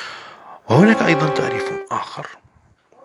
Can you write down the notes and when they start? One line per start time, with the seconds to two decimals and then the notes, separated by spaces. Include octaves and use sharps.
0.70 C4 C#4 E4
1.07 G4